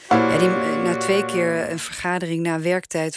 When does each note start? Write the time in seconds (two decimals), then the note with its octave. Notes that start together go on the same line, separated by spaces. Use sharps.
0.11 A#2 F3 E4 F#4 G4 C#5 D5 F#5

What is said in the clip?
Ja, die eh, na twee keer een vergadering na werktijd.